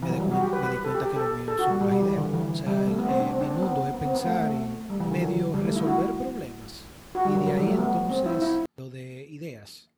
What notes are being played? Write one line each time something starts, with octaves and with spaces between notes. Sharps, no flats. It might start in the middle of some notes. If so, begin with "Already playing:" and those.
E3
F#3
G3
F#4
G4
B4
B4
A4
G4
G4
A4
A4
F#4
G3
G3
G3
E3
D3
E3
G3
G3
A3
B3
C4
D4
C4
D4
C4
B3
B3
C4
B3
A3
A3
G3
E3
D3
F#3
G3
A3
E4
F#4
F#4
G3
F#3
F#3
G3
A3
B3
C4
E4
E4